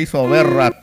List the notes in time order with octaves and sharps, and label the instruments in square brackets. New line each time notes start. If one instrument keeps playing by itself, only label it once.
[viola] F4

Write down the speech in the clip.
hizo ver a